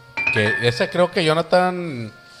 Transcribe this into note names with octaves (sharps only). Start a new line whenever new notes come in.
D7
D#7
G#6
A6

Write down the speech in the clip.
que. Ese creo que Jonathan.